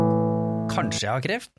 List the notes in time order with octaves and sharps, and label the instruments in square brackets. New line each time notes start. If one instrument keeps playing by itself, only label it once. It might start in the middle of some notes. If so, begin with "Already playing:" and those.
Already playing: [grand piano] A2 E3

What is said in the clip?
kanskje jeg har kreft?